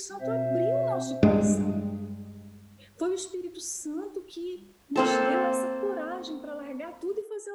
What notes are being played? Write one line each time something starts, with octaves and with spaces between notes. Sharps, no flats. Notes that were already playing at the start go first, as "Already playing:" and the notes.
B2 C4 C5 E5
G2 G#3
A#3 C4 A4